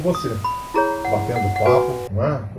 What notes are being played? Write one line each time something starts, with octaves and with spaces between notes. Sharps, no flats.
D#6
B5
E4 G#4 C#5 A#5
F#5
F#5
F#5
F#4 B4 G#5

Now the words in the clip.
você, batendo papo né?